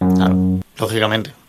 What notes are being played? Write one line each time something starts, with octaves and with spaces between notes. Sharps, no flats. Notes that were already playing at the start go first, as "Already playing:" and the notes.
F#2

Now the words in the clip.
Claro, lógicamente.